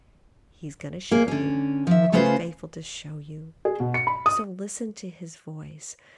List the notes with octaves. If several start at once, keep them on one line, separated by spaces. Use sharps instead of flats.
A#3 G#4
D3 C#4
F3 E5
C#3 A3 C#4 F4 B4 C5
G#4
B2
C#7
B5
D#6